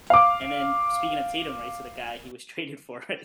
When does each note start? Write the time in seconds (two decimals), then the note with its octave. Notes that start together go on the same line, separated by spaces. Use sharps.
0.10 F5 D6